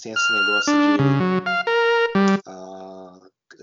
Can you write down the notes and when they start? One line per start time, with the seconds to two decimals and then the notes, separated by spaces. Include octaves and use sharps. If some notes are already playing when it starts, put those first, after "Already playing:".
0.16 F6
0.67 D4
0.99 C#3
1.20 F#3
1.46 F5
1.67 A#4
2.15 G3